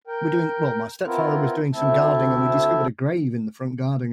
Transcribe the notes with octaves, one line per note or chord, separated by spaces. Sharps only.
A#4 G5
B3 C4 E4 F4 A#4
D2 A3 C4 E4 E5 A5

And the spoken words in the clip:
were doing well. My stepfather was doing some gardening, and we discovered a grave in the front garden